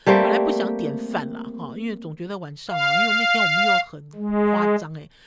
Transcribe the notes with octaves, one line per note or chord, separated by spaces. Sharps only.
G3 A3 A#3 C4
F5
G#3